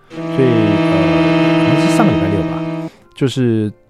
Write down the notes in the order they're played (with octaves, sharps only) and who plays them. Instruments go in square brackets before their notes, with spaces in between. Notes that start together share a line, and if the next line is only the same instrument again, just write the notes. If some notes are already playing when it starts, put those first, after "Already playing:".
[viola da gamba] E3 D#4